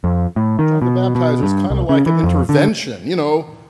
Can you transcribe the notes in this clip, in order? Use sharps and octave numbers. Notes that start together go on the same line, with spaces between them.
F2
A2
D#3
B2
B2
G2
C2
C#3
E3
F2
D3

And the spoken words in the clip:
John the Baptizer is kind of like an intervention, you know,